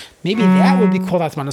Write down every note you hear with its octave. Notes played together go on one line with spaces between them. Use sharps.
F#3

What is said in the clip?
Maybe that would be called hatmana.